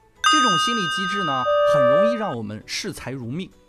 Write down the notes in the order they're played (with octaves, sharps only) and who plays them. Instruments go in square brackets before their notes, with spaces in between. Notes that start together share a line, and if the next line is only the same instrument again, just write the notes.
[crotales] D#6 G6
[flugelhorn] D5